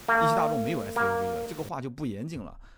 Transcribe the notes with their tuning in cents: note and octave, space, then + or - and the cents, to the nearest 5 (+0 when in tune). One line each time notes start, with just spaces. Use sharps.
A#3 -40
A#3 +0